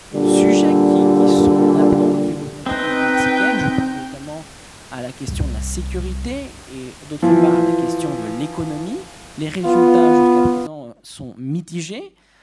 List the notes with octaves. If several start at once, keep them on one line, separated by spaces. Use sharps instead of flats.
A#2 D3 G3
C4 D#4 B4 G5
C2
E3 F3
B3 F4